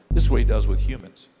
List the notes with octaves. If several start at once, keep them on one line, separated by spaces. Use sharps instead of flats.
G1